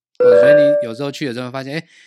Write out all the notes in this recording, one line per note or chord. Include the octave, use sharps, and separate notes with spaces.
B4
D5
D5